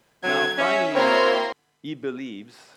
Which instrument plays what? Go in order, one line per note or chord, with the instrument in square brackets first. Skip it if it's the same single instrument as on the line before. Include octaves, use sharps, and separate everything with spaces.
[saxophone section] D3 F#3 C4 [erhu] G#6
[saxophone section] C#4 [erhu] E5
[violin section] A#3 A#5 C6 [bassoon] C4 [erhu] E4 [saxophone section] F#4 A#4 C#5